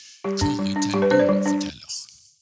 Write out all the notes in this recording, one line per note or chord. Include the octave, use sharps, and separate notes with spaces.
G3 G4
D4
G3
D4
G3 G4
B4
D4 C5
D5
G3
D4